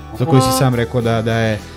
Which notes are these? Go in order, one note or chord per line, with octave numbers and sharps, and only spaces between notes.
A2
A#2
E3
C4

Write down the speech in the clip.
za koji si sam rekao da, da je